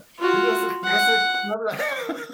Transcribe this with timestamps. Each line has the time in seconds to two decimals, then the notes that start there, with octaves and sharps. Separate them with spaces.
0.19 F4 F#4
0.84 F#5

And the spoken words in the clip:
No sé, no sé quién habla.